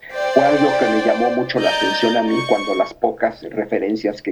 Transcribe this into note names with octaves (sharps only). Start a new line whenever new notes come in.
C5 D5 G5
D5 D#5 A#5 G6 A6
C#6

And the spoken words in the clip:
Fue algo que me llamó mucho la atención a mí cuando las pocas referencias que